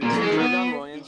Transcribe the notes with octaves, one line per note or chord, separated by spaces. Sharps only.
A#2
F2
G#3
D#3
B3